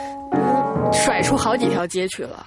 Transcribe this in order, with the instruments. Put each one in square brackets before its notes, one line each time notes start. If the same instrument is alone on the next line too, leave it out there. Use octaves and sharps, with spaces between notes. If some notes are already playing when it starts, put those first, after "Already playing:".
Already playing: [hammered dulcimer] C#4
[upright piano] C#3 F#3 A3 D4 F#4 [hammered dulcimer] C#4
[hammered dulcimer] C#4
A3
G3
[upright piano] F1 E2 B2 [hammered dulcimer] G#3
[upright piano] F1 E2 B2
C#3 F3 A#3